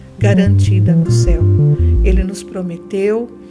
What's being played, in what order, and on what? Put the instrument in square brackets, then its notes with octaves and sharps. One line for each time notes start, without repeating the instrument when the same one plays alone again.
[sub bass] A2
F#3
G2
G#2
E3
A#2
G#1
G2
D3
E2
A1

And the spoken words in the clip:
garantida no céu. Ele nos prometeu,